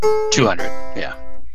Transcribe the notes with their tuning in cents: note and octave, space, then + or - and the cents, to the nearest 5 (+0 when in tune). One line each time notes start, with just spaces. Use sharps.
A4 -35 C#5 -45
C4 +0 E4 +0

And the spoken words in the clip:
200, yeah.